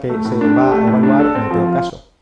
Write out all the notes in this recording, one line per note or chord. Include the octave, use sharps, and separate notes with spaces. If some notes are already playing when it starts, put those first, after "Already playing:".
A3
A2
D4
G4
A3
A2
D4
A4
C4
F3
F4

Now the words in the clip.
que se va a evaluar en el peor caso.